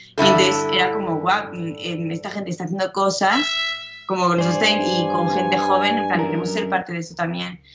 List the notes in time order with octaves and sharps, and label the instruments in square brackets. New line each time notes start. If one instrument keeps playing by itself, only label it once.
[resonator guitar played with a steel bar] G2 D3 E4 A4
[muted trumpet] E5
[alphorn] G2 [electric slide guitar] C5 D5 [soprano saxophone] G#5
[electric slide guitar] F#2 A#4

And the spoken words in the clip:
Y entonces era como, guau, esta gente está haciendo cosas como nos estén y con gente joven, en plan, queremos ser parte de eso también.